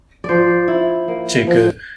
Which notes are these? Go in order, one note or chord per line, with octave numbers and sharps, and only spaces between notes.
F3 C5 D5
E4
A#3
F3